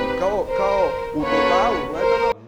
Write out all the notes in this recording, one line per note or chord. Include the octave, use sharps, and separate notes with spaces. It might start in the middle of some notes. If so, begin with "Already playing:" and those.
Already playing: C4 D#4 G4 B4
A#4 C5
A#3 C#4 F#4 A4 B4 C#5
A#4 C5